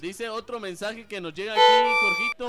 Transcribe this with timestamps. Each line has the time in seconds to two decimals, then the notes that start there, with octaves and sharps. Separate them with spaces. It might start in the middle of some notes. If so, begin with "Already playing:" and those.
1.56 A4 B4
1.87 D6